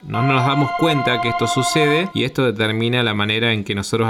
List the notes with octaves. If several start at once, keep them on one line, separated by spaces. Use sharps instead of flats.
F5 C6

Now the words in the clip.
No nos damos cuenta que esto sucede y esto determina la manera en que nosotros